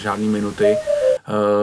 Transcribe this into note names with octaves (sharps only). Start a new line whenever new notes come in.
D#5
D5
C5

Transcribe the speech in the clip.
žádný minuty, eh,